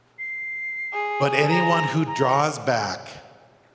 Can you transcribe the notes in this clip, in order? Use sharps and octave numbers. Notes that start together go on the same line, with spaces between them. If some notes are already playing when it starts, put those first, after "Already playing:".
C7
G#4
A#5
A#5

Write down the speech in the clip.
But anyone who draws back,